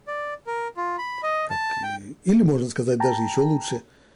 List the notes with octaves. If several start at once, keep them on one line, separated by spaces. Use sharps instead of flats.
D5
A#4
F4
B5
D#5
A5
G5
G5 A5 A#5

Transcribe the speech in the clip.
Как, э, или можно сказать даже еще лучше